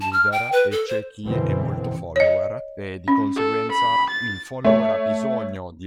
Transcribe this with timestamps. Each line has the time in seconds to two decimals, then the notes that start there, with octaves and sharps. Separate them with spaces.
0.01 A5
0.13 F6
0.32 G5
0.52 B4
0.71 A4
0.89 C5
1.25 F#2 B2 D3 E3 C4
2.16 C#5 D#5
3.08 C#4
3.36 A4
3.72 B5
4.10 A6
4.64 A3 C#5